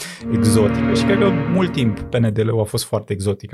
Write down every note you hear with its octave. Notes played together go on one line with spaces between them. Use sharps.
D#2 A#2 C#3 A#3